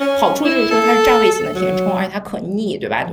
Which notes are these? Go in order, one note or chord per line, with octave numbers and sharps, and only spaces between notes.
C#4
E4
A4
F#3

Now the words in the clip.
好处就是说它是占位型的填充，而且它可逆，对吧？